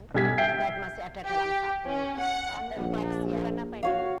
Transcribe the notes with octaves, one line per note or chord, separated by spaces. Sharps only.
B1 G3 G#6 B6
E5 G5 G6 C7 D7
G4
C#4
F#5
A#1
F#4 C#5 F5